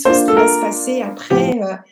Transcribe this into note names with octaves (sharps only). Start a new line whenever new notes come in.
A#3 D4 F4 C5
A4
A#4
A2 F3 C4 G4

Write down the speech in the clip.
sur ce qui va se passer après euh,